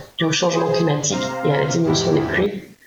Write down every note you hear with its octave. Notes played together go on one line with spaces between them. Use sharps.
D6
G#4 C5
C3 C5 F5 A#5
E2 G#2 E4 G4